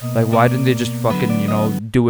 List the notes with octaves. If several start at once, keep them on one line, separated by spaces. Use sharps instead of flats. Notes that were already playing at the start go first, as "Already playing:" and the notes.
Already playing: B2 A#3 D#5
B2 A#3 D5
D3 F#3 B3 B4
D5
D#5